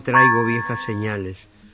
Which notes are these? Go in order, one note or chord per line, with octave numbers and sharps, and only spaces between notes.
A#5 C#6 G#6 A6